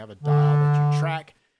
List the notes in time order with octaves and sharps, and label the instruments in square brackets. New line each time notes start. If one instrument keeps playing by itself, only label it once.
[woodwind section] D3